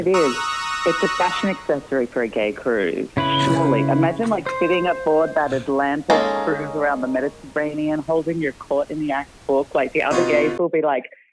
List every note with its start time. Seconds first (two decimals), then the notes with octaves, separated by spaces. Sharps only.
0.14 A#5 C#6 D#6 E6 F#6 A#6
3.17 C#3 E4 B4 B5
4.46 C5
6.10 G#3 A#3 C#4 D#4 A4
10.11 C3 B3 D#4 F4 F#4 C#5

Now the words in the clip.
what it is? It's a fashion accessory for a gay cruise. Surely. Imagine like sitting aboard that Atlantis cruise around the Mediterranean, holding your Caught in the Act book. Like the other gays will be like,